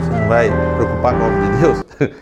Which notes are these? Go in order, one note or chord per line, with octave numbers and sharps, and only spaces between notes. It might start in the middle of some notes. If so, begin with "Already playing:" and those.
Already playing: E1 E2 C3 E3
F5
E5
E5
E1 E2 B2 G3 D4 C5
G1 G2 E3 G4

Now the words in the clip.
Você não vai preocupar com a obra de Deus?